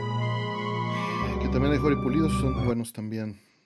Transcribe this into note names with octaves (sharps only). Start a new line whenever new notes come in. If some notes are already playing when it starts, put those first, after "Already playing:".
Already playing: A#2 F3 G#3 B5
C6
C#6
C#6
D6
C#6
C#2 B2 G3 D6
A2 F3 C#6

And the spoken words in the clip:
Que también hay Hori pulidos, son buenos también.